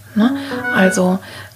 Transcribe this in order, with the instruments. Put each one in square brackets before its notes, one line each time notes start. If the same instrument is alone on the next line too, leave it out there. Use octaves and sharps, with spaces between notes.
[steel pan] C#4
B3 B4
[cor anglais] F#5
[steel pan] A3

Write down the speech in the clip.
Ne? Also